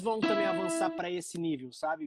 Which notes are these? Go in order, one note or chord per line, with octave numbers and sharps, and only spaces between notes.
E4 E5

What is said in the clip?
vão também avançar para esse nível, sabe?